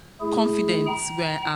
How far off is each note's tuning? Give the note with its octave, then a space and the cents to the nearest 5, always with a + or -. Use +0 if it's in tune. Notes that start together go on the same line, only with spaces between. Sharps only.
A3 -30 E4 +5 G#4 +0
G5 -35 A#5 +30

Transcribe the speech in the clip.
confident where I